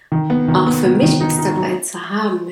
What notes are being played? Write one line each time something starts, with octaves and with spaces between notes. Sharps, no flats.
D#3
B3
D#3
B3
B3
D#3
D#4
D#4
F#3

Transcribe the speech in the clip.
auch für mich was dabei zu haben.